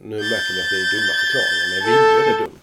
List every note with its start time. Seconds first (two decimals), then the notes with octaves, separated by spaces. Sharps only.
0.20 G6 A6
1.83 A4